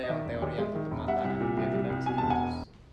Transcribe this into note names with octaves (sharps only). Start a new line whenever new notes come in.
D#5
D#3 D5 E5
E1
D#2
G#3
D#3
E1
G3 E5 F#5
C2
A#2
C2
G3
C2
B2 G#5
E1 A5
F#5 G#5